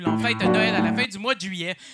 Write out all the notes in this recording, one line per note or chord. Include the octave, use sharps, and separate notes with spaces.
A2
F#3 A#3 D4 F#4
A2